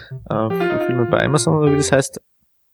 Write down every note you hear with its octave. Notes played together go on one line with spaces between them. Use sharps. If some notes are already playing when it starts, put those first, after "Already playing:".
C3
D3
F3 G4
F4
D#4
F4
D#3
A2
A#2
A2
G2
F2 G4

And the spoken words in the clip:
äh, Fulfillment bei Amazon oder wie das heißt,